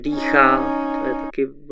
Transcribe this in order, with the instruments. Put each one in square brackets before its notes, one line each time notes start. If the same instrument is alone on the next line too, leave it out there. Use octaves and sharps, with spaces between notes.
[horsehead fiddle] C#4 D#4